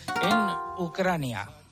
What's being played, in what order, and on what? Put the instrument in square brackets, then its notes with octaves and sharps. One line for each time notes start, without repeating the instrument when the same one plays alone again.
[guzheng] F#4
A#4
G4
F4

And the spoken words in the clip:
en Ucrania.